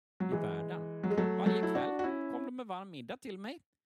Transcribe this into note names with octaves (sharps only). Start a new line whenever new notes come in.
F#3
E3 G#3
F#3
G#3
F#3 A3
F#3 A3
E4
D4 F#4
F#4
C#4 E4